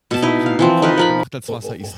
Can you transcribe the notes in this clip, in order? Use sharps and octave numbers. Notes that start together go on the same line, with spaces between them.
B2 A5
D#4 E4
F5
E3 F3 C4
D#4 A#4 B4
F3 A#4 B5